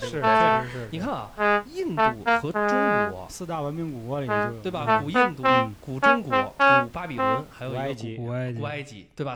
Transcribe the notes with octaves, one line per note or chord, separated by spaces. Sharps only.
A3
G#3
A3
A#3
G#3
G#3
A3
B3
C4
C#4
C4
C#4
C4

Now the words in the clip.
这个国家，确实是。你看啊，印度和中国，四大文明古国里就有对吧？嗯古印度、嗯古中国、古巴比伦，还有埃及古埃及，对吧？